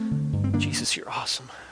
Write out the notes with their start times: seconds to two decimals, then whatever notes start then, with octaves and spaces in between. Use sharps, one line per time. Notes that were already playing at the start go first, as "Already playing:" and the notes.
Already playing: A3 C4
0.11 D3
0.33 G2
0.44 C4
0.54 D3 A#3 D4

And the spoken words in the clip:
Jesus, you're awesome.